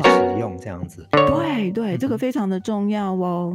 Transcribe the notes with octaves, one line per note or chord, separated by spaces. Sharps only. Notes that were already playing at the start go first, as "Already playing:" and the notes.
B3 C#4 F#4 A#4 C#5
D3 C#5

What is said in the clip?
在使用这样子。对对，这个非常的重要哦。